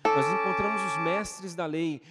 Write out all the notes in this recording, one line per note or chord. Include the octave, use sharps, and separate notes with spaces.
C#4 A4 A5 D6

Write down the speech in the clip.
nós encontramos os mestres da lei,